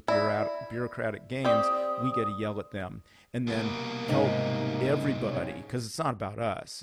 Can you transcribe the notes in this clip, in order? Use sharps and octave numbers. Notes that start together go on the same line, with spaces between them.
E4 D5 E5 E6
C4 G4 D5 D#6
C2 B2 A#3
G#2 C3 D#4
C#3 C4 C#5